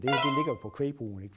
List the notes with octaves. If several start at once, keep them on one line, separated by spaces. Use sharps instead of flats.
F5
B4
E5
C6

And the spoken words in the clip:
det, det ligger jo på kvægbrugen, ikke?